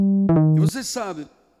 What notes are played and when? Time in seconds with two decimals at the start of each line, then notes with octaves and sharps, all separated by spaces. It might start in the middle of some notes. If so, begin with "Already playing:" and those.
Already playing: G3
0.29 E3
0.36 D#3